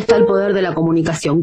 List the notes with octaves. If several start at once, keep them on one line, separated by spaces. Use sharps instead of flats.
A#4